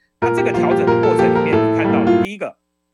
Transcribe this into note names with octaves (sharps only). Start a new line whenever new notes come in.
A#2 A#4
G4
F3 A#3 F4
G4
A#2 A#4
A4
F3 A#3 G4
A#4
A2 A4
G3 A#3
F4